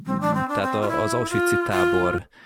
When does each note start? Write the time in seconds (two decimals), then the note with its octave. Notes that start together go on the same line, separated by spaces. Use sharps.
0.06 C4
0.21 D4
0.34 C4
0.48 D4
0.62 C4
0.81 F4
0.88 E4
1.30 F4
1.71 F4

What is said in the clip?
Tehát az Auschwitz-i tábor